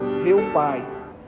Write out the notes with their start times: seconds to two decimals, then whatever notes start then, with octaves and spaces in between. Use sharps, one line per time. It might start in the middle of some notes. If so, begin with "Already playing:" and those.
Already playing: B2 G3 D4
0.38 A4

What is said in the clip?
vê o Pai.